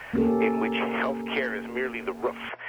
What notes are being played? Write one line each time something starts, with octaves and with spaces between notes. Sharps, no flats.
A#3 C#4 G4 A4